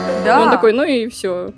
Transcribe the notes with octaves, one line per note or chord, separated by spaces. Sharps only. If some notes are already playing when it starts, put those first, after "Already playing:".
Already playing: F#2 F#3 C4 E4 A4
C5
B4